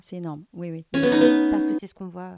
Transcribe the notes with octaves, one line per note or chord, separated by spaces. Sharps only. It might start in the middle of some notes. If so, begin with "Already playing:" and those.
C#4
B3
D#4
B3